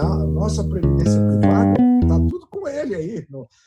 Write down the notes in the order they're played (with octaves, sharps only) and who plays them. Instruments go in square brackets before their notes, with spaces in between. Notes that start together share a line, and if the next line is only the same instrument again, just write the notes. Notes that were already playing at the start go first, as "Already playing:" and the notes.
[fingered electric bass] D#2
C#2
G#2
G2
B3
E2